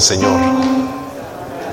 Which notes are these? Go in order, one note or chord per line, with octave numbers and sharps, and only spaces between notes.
C4 C#4 C5 G5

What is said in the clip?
Señor.